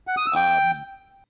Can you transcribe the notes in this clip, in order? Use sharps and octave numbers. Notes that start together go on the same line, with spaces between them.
F#5
D#6
E6
G5